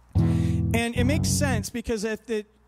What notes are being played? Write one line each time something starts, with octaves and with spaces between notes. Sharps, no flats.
E2 G#2 B2 E3
F#1 C2 F#2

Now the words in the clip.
And it makes sense because at the